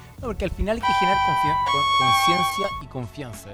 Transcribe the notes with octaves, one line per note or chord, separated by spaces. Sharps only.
G5 B5
C#6
G5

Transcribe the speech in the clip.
No, porque al final hay que generar conciencia y confianza.